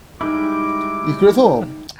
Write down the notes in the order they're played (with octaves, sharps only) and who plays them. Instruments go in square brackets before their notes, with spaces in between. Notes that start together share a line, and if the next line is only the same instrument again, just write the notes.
[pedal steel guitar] G3 G#3 E4 [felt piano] D#4 [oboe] D6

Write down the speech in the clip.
예, 그래서